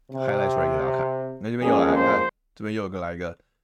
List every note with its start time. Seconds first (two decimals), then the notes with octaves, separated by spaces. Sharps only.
0.11 C3
1.62 F2 G#3 A#3 C#4 G#4
1.97 C5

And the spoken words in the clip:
highlight 出来给大家看。那这边又来看，这边又有个来一个。